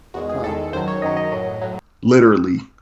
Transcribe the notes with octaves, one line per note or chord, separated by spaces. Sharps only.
E2 D#3 G#3 F#4
G#4
E2 D#3 G#3 A4
F#2 D#3 F#3 C5
C#5
F#2 D#3 F#3 D#5
D#5
A2 F#3
A2 F#3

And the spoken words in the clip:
Huh. literally